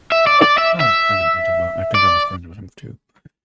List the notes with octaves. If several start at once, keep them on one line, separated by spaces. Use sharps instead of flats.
E5
D5
D5
E5
E5
D5